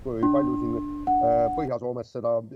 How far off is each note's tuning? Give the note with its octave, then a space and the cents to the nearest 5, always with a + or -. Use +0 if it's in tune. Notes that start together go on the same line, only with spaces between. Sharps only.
D4 +0 C6 +35
D4 +0 F#5 +0